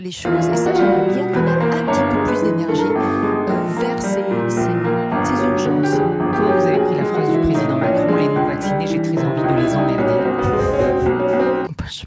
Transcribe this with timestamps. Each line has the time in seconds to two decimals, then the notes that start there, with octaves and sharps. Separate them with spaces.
0.25 E2 F4
0.32 E4
0.39 F4
0.52 A#3
0.66 F#4
0.75 G3 F4
0.85 F#4
1.06 B2
1.33 E2 B4
1.47 C5
1.60 A#3
1.87 G1 C#5
2.14 G#3
2.28 B4
2.41 E3
2.68 G2 A4
2.79 A#4
2.89 A4
2.95 G1
3.23 G#3
3.50 A#1
3.76 A#3
4.03 G3
4.31 A#2
4.57 A#1
4.84 A#3
5.12 G1
5.39 F#3
5.65 D3
5.83 G4
5.93 F2 G#4
6.20 G1
6.33 G4
6.41 G#4
6.47 F#3 G4
6.73 A#1 G#4
7.01 G#3
7.14 F#4
7.28 E3
7.34 E4
7.54 A2 D#4
7.81 A#1 C#4
7.95 D4
8.08 G#3
8.36 C#2
8.63 G3
8.90 E3
9.17 C3 E4
9.37 D#4
9.44 C#2
9.58 E4
9.71 G3
9.78 D#4
9.98 B1 C#4
10.19 C4
10.25 B1
10.38 B3
10.52 G#3
10.59 C4
10.73 C#4
10.79 B2 C4
11.06 B1
11.19 C#4
11.33 B1
11.40 C4